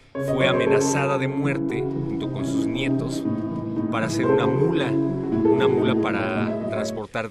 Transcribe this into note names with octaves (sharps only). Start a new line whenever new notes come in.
C#3 C#5
D#5
F#3 C#5
C5
C#3 A4
F#3
C#3
E3
C#3 F#4
E3
C3 D#4
C#4
E3
D#4
C3 C#4
D#4
E3 C#4
D#4
A2 D#4
E3
A2 D#4
E3
C5
C#3 A4
F#4
F#3 G#4
C#3 E4
F#3
F#4
A2 E4
A4
F#3 G#4
F#4
D#4
A2 E4
E4
F#3
C#5
A2 D#5
E5
F#3 D#5
C#5